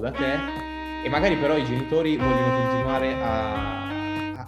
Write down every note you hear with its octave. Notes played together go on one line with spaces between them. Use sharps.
C#4
D#4
C4
C4
C#4
D#4